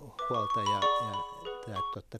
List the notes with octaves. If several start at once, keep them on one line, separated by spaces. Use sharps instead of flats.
B4 E5 D6
C#6
C#6
B5
G#4 D5 F#5 C#6
B5
G#4 B4 F#5
C#6